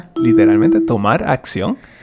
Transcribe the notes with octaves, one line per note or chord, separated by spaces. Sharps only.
E4